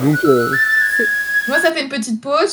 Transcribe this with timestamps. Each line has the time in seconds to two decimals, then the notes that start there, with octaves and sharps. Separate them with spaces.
0.14 F#6
0.25 E6
0.39 F#6
0.53 A6
0.67 A6
0.81 G#6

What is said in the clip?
Donc, euh, Moi, ça fait une petite pause.